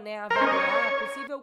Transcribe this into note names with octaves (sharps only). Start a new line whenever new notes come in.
A#4
C5
C#4
D#5
C#5